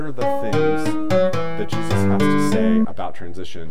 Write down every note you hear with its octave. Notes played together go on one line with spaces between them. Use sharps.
C#4
D#3
D#4
F#3
E3
E3
G2
D3
A3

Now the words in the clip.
are the things that Jesus has to say about transition.